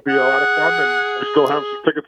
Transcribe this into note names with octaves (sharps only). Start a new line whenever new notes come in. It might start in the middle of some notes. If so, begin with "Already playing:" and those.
G#4 F#5